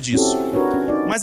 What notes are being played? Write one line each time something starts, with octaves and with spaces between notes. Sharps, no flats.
C4 C#4 E4 F#4 G4 A4
D4 F#4 A#4 B4 C#5
C#4
D#4 D5